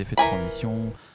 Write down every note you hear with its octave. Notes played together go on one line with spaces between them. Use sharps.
E3 A#4 G#5 B5